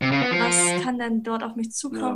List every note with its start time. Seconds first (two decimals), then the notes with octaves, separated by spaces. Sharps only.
0.02 C3
0.12 C#3
0.21 B3
0.31 F3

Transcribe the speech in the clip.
was kann denn dort auf mich zukommen?